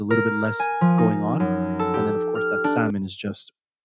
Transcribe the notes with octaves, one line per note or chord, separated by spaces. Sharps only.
A#4
G#5
F3
D#4
F#2
A4
G4
F6
D4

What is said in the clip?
a little bit less going on, and then of course that salmon is just